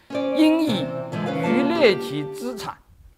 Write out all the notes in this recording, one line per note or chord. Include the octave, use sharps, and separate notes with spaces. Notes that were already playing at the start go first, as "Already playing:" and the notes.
C#4 C5 D5
C3 E3 C4
D3 E3 F3 G#3
C#4 B4 F5
D3 A#3 F4 A5
G4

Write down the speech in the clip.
应以渔猎其资产，